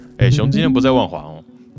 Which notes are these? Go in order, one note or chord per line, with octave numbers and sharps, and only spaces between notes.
B2
D3
C#3
G#3
C4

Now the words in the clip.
哎、熊今天不在万华哦。